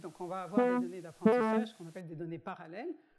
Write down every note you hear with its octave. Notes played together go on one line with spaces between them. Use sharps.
B3
A3
B3
A3